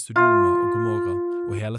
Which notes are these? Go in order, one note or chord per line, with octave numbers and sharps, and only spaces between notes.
F4